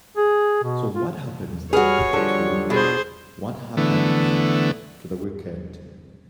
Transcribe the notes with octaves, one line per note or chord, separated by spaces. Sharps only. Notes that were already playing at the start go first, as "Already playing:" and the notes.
G#4
B2
F4
G3 F#4 G#4 B4 C#5 F6
D3 F3 G3 A4
B2 G#4 C5
D3 E3 A3 B3